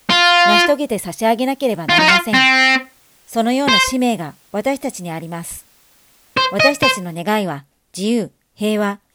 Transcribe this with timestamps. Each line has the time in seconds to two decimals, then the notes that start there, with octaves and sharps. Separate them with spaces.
0.10 F4
1.90 F4
1.99 D#4
2.08 F4
2.34 C4
3.68 C5
6.37 C5
6.60 D#5
6.83 C5